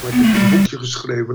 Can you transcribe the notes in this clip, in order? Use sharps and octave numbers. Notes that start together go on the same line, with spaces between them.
B3
A3
G3
G3